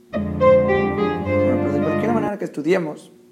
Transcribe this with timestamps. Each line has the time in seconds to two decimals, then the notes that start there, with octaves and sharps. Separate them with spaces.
0.13 F2 D3 G#3 D#5
0.41 C5
0.68 G4
0.97 G#4
1.24 G2 D3 G#3 D4 F4 C5
1.81 D#5